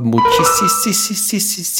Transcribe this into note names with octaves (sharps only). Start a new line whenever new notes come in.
B5
A#4
B4
D6
E6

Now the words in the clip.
muchísimas